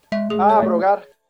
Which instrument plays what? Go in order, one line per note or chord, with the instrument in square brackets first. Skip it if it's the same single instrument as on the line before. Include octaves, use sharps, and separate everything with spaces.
[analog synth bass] G#3 [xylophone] E5
[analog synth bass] A3 [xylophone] G#4
[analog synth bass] G#3
[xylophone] C#5
[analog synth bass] A3